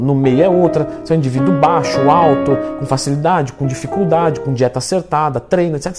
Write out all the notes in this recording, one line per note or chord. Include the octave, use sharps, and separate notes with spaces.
G4 G5
D#5
E4 E5
E4 E5
D#4 D#5
C#4 C#5
B4
D#5
C#4 C#5
D#5
C#4 C#5
D#4 D#5
E4 E5
E5
G4 G5
A#4 A#5